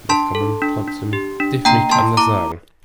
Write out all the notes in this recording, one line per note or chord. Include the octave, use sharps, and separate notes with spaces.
D4 A5 C6
A4
D4
D4
G4
D4
A#3 G5 A#5
A#3 A5 C6
E4 A#5 D6